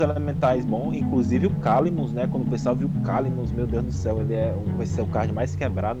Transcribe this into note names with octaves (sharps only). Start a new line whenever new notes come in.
F#2 E3
D3
E3
D3 B3 D4
A3 C#4
D3
G#3 B3
F#2 G#3 B3
G#3 B3
F#2
F#3 A3
D3 E3 G#3
E3 G#3
D3
F#3 A3
D3 A3 C#4
D3 F#3 A3
G#3 B3
D4
D3 A3 C#4
G#3 B3
D3
F#3 A3
B2 G#3 B3
A3 C#4
B2
E3
C#2 D3
C#2
F#2
C#3
F#2 E3
F#2 D3 F#3
F#2 E3
F#3
E3
F#2
D3
F#2
F#2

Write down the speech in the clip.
elementais bons, inclusive o Kalimus, né? Quando o pessoal viu o Kalimus, meu Deus do céu, ele é, vai ser o card mais quebrado,